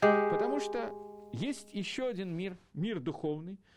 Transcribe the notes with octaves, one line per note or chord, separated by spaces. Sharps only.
G#3 G4